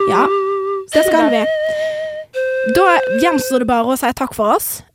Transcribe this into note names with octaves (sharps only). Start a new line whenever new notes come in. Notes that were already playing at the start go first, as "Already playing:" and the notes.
Already playing: G4
D#5
C5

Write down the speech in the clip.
ja. det skal vi. Da gjenstår det bare å si takk for oss.